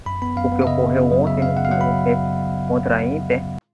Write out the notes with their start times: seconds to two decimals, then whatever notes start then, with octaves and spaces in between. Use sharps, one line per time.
0.06 F#2 B5
0.22 B3 B5
0.36 F#2 F5
0.52 B3
0.62 E5
0.67 C#3 D#5
0.82 C#3
0.97 C#3
1.12 F#3
1.27 C#3 E5
1.42 C#3 F5
1.56 C#3 F#5
1.65 F5
1.71 F#3 F#5
1.81 B5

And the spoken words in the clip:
o que ocorreu ontem no segundo tempo contra a Inter,